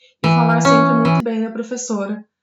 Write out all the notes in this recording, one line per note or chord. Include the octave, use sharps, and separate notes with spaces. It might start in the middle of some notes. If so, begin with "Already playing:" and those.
E3
C#4
E3